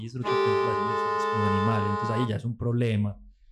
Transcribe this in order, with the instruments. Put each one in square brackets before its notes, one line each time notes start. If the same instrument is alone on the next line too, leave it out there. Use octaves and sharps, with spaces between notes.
[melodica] G#3 [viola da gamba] G4 A4
[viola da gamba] A4